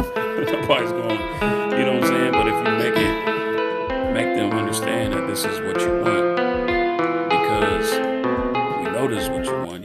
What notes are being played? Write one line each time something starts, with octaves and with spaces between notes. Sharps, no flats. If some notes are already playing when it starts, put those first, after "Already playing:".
Already playing: B4
A3
E4
F3
E4
G#3
C4
E3
G#4
A3
E4
A3
B4
C4
F4
A2
C4
E3
A3
F3
F3
B3
F4
E3
G#4
A3
C4
B2
G#4
A3
C4
C3